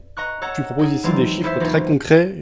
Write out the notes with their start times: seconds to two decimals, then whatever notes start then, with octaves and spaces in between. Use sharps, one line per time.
0.17 D#5 A#5 C#6 F#6
0.42 A4 C#5 F#5 A#5
0.79 D#4 G#4
1.03 E3 F#3 G#3 C4 F4
1.43 E4 A4 C5 E5
1.60 E3 A#3 D#4 F4 F#4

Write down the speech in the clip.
tu proposes ici des chiffres très concrets